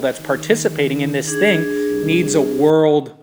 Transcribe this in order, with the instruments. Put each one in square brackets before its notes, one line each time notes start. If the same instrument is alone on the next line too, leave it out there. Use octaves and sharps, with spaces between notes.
[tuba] D#3
[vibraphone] D4 G#4
[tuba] C2